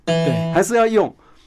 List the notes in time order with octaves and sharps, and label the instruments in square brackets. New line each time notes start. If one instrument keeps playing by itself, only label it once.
[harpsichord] E3